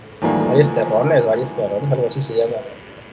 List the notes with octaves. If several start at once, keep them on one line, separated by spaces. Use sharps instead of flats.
E2 D#3 F3 G3 A3 A#3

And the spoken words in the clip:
Aries Terrones o Aries Terrones, algo así se llama.